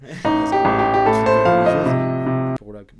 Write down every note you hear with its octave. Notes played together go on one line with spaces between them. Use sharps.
A1 D#4
G4
A1
G4
G4
A2 A4
C5
F3 F5
D#5
C3
C3